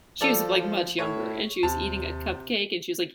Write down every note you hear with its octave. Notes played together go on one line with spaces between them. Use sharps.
F3 A4 D5
A2 C#5
D#2 C3 A5